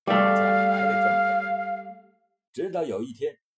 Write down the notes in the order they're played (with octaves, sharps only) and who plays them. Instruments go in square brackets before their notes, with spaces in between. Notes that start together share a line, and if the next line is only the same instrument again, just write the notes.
[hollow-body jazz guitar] G3 A3 [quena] F5